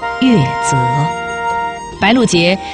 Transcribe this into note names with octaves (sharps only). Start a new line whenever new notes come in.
A#4 F5 A#5